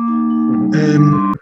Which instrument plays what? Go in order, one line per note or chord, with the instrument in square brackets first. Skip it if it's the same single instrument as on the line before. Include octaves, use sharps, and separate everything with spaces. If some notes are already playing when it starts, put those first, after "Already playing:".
Already playing: [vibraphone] A#3 D6
D#4
D#4
G3
D4
G3 D6
C6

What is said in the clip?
Uhum.